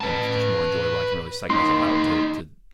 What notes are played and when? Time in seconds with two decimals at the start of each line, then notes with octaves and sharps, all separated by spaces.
0.01 B4 A5
1.50 D#4 G4 C6